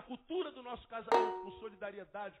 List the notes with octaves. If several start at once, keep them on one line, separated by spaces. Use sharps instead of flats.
F#4 A#4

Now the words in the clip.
cultura do nosso casamento com solidariedade,